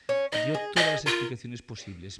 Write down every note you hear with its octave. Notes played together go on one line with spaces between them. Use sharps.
C#4
D#4 D#5
G#4
G#4 D#5
F4 A#4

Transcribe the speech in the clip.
dio todas las explicaciones posibles.